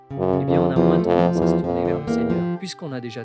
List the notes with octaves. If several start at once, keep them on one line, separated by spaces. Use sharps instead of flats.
C#3
F#2
C#3
F2
F3
E2 F3
A3
F2
F3
E2
F3
F2 F3
D3
E2 A#3
F3